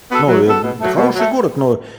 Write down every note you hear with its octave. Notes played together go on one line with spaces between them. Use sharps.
B3 F#4 A4
F#3
B3 F#4 A4
B2
F#3 A3
B2
F#3 A3